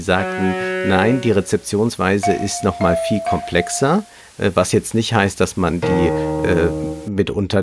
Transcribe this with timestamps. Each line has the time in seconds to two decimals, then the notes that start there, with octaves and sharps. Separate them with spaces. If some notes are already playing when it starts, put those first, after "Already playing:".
0.17 F#3
2.23 F5
2.81 E5
3.26 F5
5.82 D#2 D#3